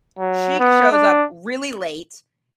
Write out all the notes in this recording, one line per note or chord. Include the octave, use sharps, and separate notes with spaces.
F#3
B3
D4